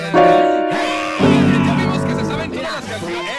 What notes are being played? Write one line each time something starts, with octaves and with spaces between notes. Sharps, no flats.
D#4 F4 F#4 C#5 D5 F5
G1 F#2